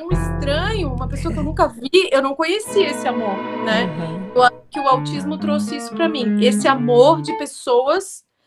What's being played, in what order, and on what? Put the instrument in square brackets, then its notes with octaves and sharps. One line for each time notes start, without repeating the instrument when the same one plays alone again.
[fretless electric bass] F1 E3
[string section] B2 A3 D#4 B4
[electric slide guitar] G#5
D3
F#2
G#2
A#3
A3
A3
G#3
C3
D3
D3
A4